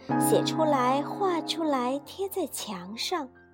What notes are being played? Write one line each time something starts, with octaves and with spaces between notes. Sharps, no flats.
C#3 B3 D#4 G#5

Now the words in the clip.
写出来、画出来，贴在墙上，